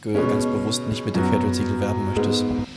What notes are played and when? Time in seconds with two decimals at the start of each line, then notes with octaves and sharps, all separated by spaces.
0.15 B2 G#3 C#4
1.14 F#2 F#3 B3 F#4
2.16 G#2 G#3 B3